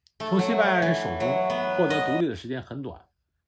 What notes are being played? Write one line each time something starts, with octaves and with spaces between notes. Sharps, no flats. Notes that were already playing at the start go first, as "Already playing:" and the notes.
A3
F#3
E3
F#3
B3
D#5